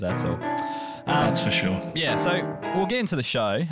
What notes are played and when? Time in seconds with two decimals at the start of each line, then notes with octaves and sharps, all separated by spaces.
0.09 B2 D#3 F#3
0.41 C#4 D4 E4
1.07 C#3 E3 F3 G#3 A3
2.07 D3 D#3 G3 A3 C#4
2.62 G#3 E4 G#4 A#4